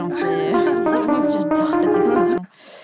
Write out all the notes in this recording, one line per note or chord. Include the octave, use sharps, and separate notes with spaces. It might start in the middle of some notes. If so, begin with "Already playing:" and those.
Already playing: D4 F4
G4
F4
D#4
D4
D#4
F4
G#4
G4
F4